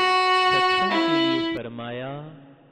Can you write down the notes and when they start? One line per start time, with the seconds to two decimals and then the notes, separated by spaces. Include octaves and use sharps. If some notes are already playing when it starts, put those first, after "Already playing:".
Already playing: F#4
0.92 E4